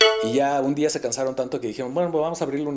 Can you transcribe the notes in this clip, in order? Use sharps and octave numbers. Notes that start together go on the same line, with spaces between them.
A4 E5 C#6 F#6